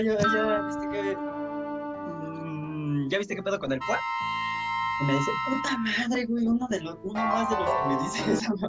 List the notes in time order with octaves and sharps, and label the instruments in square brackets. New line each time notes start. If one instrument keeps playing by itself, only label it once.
[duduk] D4 [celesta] E6 G6
[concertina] A#5 C6 E6
[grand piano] D#5 F5 G5 A5 C#6 B6
G5 C6 D#6
D5 F#5 A5 B5
G4 A4 C5 E5 A#5 C#6
C#3 D#4 G4 B4